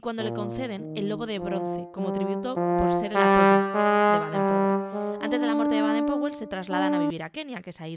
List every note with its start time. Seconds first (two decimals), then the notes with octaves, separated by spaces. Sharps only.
0.19 A#2
0.79 D#3
1.38 F3
1.97 G3
2.56 F3
3.15 G3
3.74 G#3
4.34 G3
4.93 G#3
5.22 D4
6.70 D4